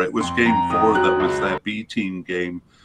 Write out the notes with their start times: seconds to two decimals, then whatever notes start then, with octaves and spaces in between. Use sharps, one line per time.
0.20 F2 C6
0.45 F2 A#5
0.70 D#3 D#6
0.95 F#3 F#6
1.20 C#2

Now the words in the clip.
It was game four that was their B team game,